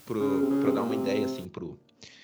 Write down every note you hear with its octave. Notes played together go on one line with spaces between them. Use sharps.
C#3
C3
C#3
C3
A#2
C3